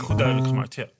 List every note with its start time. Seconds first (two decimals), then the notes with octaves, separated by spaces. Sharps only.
0.10 G#2
0.18 A#2
0.25 C3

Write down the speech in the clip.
goed duidelijk gemaakt, ja.